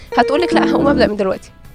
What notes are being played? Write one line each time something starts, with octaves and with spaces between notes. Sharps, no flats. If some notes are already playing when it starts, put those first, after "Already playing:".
A#4
F3 A3 E4
D2 D4